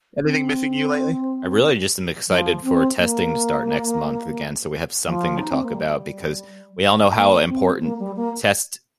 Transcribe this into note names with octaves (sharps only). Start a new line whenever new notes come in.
C4
F3
C4
A#3
F3
D#4
C4
A#3
G3
A#3
C4
A#3
G3
A#3